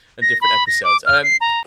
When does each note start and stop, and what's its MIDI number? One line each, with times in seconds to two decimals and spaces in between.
0.22 0.40 94
0.41 0.64 83
0.67 0.83 94
0.84 0.97 86
1.06 1.18 89
1.23 1.37 96
1.41 1.60 82